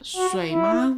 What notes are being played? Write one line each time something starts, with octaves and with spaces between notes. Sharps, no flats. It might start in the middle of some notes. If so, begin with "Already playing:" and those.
F#4
E4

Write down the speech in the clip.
水吗？